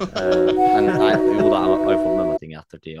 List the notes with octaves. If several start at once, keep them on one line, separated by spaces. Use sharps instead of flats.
D#4 F#4 B4 C#5
F#5
D#5
D#5
E5
D#5
E5
E5
E5